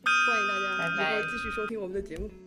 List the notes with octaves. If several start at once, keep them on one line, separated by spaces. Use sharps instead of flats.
D#6 F6 G6 D#7